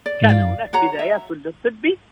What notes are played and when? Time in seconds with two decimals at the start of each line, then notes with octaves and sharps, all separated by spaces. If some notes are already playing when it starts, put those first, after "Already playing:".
0.06 D5
0.29 D5 F5
0.73 F#4 C#5 F#5 A#5
0.99 E5